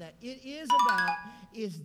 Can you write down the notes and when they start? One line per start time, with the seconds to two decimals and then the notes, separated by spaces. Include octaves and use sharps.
0.70 B5
0.79 D6
0.89 F#6
0.98 G#6
1.08 G#5